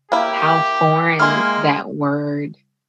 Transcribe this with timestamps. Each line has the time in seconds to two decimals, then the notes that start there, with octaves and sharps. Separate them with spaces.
0.12 A#3 E4 G4
1.19 G#3 A#3 E4 G#4 C6 F6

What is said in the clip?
how foreign that word